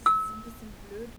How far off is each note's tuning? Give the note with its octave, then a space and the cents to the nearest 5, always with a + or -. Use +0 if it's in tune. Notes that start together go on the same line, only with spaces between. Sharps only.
E6 -30